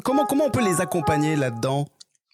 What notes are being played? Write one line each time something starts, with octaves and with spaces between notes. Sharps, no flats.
G#4
F#4
G#4